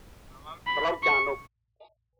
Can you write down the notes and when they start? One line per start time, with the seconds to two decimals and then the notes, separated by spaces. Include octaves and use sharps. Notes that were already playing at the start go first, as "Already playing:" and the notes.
0.67 B5
1.03 C#6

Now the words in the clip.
မှန်ဘယ်တော့ကြာတော့